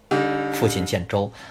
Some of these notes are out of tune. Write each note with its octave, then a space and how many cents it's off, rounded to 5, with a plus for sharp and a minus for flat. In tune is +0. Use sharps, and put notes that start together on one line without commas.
D3 -35 G3 +0 D#4 -20